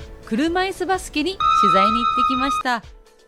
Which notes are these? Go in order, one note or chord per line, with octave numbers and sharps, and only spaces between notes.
D#6 E6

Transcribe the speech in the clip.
車椅子バスケに取材に行ってきました。